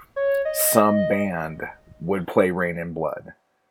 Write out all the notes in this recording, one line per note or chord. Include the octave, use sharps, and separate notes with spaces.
C#5
D#5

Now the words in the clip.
some band would play Reign in Blood.